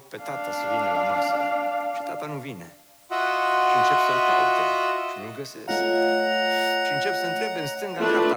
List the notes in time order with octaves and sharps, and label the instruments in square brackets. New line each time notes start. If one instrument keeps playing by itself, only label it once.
[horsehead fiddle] D4 F5
[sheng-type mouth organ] F4 F#4 D#5 E5 F#5
[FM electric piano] A3 F4 F5 [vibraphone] C#5 D#5 [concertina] F#5 A#5
[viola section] A3 D4 B4 [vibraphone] E4 F4 C6